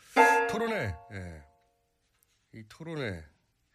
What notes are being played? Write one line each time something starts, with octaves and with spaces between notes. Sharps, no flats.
A#4 C#5 F5 A5